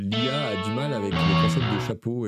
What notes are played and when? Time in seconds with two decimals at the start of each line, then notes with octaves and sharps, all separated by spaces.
0.13 A3
1.12 E2 C#5
1.61 B1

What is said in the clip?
l'IA a du mal avec le concept de chapeau